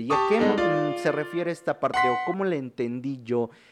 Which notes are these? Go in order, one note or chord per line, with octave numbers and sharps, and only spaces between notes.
G4 A5 C#6 D#6
G3 G#3 D#4 A4
F4 D5
F#5 C6 B6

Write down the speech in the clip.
¿Y a qué mm, se refiere esta parte o cómo le entendí yo?